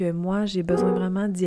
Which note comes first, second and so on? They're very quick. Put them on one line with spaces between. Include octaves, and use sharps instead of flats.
G4 G#4 B3 A#4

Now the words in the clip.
moi, j'ai besoin vraiment d'y